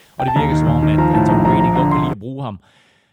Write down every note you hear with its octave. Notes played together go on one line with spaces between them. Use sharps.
G5
A5
D#2 A#5
D#3
D#2
D#3
F3 A#5
A2 A5
A#1 A#5
A#1 A#5
F3 A#5
D3 A#5
C6